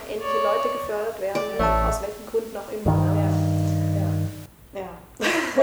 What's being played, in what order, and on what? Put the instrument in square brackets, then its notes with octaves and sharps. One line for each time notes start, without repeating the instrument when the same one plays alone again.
[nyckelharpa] C#5 D5
[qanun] D5
[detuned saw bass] A1 [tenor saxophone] A3 [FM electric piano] C#5 E5 A5
[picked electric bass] G2 D#3